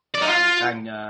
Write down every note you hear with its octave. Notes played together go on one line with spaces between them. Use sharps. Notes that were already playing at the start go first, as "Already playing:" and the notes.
D5
D#4
F4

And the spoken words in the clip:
Và các anh